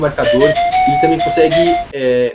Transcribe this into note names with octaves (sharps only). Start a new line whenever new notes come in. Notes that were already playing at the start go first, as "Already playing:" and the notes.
D5
D#5
F5
F#5
F5
E5
F5